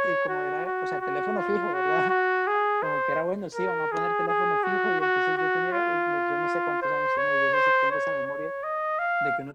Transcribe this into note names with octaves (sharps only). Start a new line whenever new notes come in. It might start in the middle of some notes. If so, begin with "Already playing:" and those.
Already playing: C#5
F#4
F#4
F#4
F4
F#4
F#4
G#4
C5
A#4
G#4
G#4
F#4
F#4
F#4
F4
C5
C#5
C5
C#5
C#5
D#5
F5